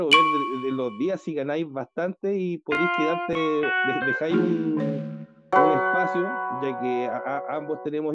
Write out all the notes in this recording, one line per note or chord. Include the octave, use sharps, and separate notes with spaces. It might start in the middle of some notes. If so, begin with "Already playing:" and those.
C#6 D7 F#7
F4
C#6
F#4
C5
E3 A3 A#3 D#4 E4 G#4
D#3 A3 C#5
F#3 B4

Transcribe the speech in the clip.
o ver de, los días si ganáis bastante y podéis quedarte, dejáis un, un espacio, ya que ambos tenemos